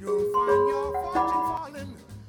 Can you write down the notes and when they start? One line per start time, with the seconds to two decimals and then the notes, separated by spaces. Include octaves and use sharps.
0.07 G#4
0.34 C6
0.47 G#4 C#5 B5
0.94 F#5
1.15 E4 D5 F#5 B5 D6
1.32 B5